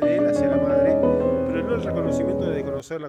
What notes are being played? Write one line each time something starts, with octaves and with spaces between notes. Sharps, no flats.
B2 D4 D5
G#3 D4 D5
E2 C#4 C#5
E2 D4 D5
B2 C#4 C#5
G#3 D#4 D#5
E2 B3 B4
E2 C4 C5
B2
G#3
E2
E2 D#5
D5
B2 C#4 C#5
G#3
E2
C#5